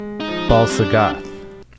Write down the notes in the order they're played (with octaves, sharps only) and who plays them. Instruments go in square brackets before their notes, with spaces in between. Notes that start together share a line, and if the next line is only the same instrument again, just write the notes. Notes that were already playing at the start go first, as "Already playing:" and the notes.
Already playing: [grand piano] G#3
[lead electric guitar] D#4
[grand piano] F3
[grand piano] G3 [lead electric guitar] D4
[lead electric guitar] C4
D4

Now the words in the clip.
Bal-Sagoth.